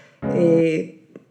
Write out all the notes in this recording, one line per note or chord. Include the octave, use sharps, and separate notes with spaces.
C#3 G#3 B3